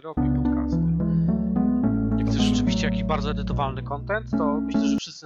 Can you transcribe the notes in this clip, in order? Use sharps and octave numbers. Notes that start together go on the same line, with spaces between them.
C#2 C#3 B3 D4
B3 D4
E3
E3 G#3
F#3 A3
G#3 B3
A1 A2 A3 C#4
A3 C#4
G#3 B3
F#3 A3
B1 B2
A3 C#4
A3 C#4